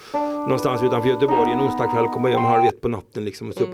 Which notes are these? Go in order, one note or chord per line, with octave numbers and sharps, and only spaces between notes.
D4
B4
B3 D#4
G5 C6